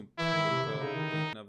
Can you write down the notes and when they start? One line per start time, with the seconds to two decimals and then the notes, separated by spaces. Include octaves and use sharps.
0.18 E3 E4
0.33 D#3
0.49 C3
0.65 D3
0.80 C#3 D#4
0.95 D#3
1.11 D#3